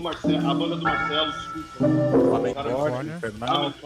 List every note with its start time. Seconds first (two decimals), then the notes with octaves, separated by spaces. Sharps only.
0.24 E3 D4
0.85 E6 F6 G#6 A6 C#7
1.80 C3 D#3 D5
2.12 C4 C#4 F4 G4 B4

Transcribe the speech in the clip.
Marcelo, a banda do Marcelo, desculpa. O Amen Corner,